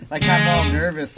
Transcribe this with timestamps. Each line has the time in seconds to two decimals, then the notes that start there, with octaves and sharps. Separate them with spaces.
0.22 D3 G#3 A3 C#4
0.57 E2